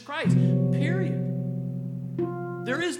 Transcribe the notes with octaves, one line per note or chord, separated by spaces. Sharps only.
C3 F3 F#3 B3
F4